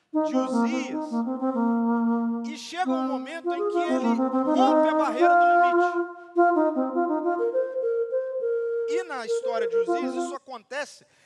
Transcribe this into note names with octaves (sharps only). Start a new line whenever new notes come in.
D#4
C4
A#3
C4
D#4
A#3
C4
C4
A#3
C4
F4
G#4
F4
C4
A#3
C4
C4
D#4
C4
D#4
F4
F4
D#4
C4
F4
D#4
F4
A#4
C5
A#4
C5
A#4
A#4
C5
A#4
A#4
F4
C4
F4